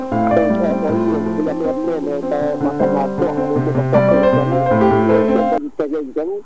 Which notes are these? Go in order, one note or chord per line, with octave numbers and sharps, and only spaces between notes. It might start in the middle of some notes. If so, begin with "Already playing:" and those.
Already playing: C4
A2 F5
A2 D5
G3
C4
A2
F3
F3
C4
C4 C5
F3
F3
C4
D3
D3
G3 C5
C4
D3
C4
C3
C3
G3 D5
C4 D5
C5
C3
C4 F5
A2 C5
G4
A2
A3 C5
C4
F5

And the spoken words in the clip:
ទៅអេបអីវាមានមានតែបើសិនណាពោះឬមួយក៏ពោះពេកអញ្ចឹងនៅជុំវិញទៅយើងអញ្ចឹង